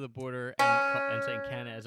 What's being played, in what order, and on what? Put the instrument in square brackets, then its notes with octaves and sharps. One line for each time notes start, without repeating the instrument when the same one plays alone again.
[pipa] C#4